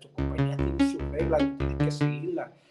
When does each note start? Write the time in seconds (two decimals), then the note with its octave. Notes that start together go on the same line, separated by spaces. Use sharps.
0.18 C#2
0.38 C#3
0.59 C#2
0.79 C#4
0.99 C#2
1.19 C#2
1.39 C#4
1.60 C#2
1.80 D3
2.01 D3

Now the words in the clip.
Tus compañías tienen sus reglas y tú tienes que seguirlas.